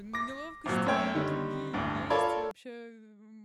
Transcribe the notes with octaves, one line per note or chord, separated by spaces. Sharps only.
D6 A#6
G#1 A#2 F#3
F#2 A3 C#5 G5
D3 D#3 G3
A1 D2 G2
F4 A4 A#4 C#5 D5 B5